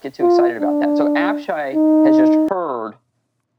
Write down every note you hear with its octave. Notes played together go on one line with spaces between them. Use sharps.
F4
D4
D#4